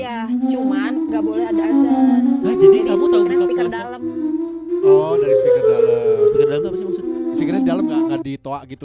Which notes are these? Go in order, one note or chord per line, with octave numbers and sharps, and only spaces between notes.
A#3
B3
C4
C4
D4
D#4
E4
D#4
E4
F4
E4
C#4
C4
B3
C#4
F#4
G4
F#4
F4
E4
D#4
D#4
E4
F4
G4
G#4
C5
C5
B4
A4
A#4
A#4
A4
G#4
A4
F4
F#4
F4
E4
E4
D4
C4
B3
D#4
E4